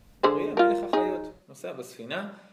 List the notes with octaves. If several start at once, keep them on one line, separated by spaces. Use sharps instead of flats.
D3 G#4 C5
F4 A#4
D#4 G#4